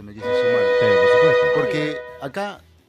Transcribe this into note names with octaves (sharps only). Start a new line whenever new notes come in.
B4 D#5